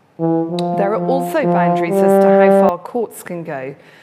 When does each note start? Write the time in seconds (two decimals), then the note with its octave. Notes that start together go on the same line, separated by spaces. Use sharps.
0.19 E3
0.50 F3
0.96 F3
1.43 F3
1.89 G3